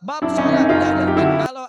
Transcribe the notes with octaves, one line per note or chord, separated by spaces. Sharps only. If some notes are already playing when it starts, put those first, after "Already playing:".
F#2 D4 E4
C#4 D#4
D#3
C#4 D#4
F#1 D#4 F4
F#3
G4
D3 E4 F#4